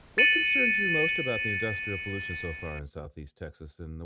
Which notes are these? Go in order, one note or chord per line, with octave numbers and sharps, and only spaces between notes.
A6 C#7 D#7 F#7